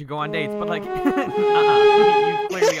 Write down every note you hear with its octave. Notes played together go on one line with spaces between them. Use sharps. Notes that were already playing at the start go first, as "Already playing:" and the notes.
G#3
F#4
G#4 G#5